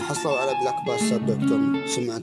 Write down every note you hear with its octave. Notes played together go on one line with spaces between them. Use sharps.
F4
A5
A5
G#5
G#4
A3
C#2
C#4
A4